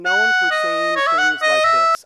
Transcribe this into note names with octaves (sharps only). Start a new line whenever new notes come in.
F#5
D#5
C#5
E5
F#5
D#5
E5